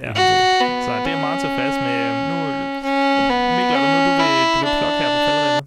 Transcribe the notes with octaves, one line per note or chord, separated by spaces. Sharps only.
F#4
B3
C#4
C#4
B3
C#4
E4
D4